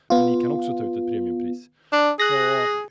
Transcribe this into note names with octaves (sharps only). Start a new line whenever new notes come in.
B3 F4
D4
G#4 F#6 A#6